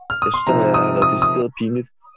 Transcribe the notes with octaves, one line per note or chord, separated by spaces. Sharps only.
F6
D#6
C6
C3 F3 D#4 A#5
D#6
D#6
D#6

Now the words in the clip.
Jeg synes, det har været decideret pinligt.